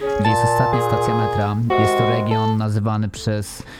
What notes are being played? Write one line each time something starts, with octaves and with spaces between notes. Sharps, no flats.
C#4 G#4
A#2 A5
G#4
C3 D#3 G#3 F#4
A4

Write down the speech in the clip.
gdzie jest ostatnia stacja metra. Jest to region nazywany przez